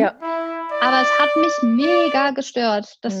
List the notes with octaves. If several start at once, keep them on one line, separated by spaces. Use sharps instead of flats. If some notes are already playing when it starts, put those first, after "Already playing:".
E4
D5
D5